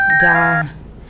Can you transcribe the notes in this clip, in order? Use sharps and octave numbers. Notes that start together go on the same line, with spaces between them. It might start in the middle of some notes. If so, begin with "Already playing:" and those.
Already playing: G5
A#6
G#6
F5